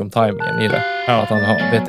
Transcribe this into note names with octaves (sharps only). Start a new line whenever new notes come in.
A#4
A5 F#6
F#4 G4 F5
A3 D5 A6
F#3 B3 C#5 G#5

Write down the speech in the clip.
om tajmingen i det. Ja. Att han har, vet